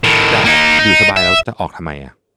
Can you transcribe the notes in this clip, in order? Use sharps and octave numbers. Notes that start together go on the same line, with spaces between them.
A2 D#3
A#3 D#4
D#4
E5